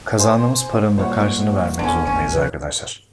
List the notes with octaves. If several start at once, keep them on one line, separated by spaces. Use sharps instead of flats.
C5 G#5 C6
A#2 G3 C5 C#5 F#5
E1 E2 D3 C#4
A1 E2 C#4
F2 C3 D#3 B4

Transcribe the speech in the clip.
Kazandığımız paranın da karşını vermek zorundayız arkadaşlar.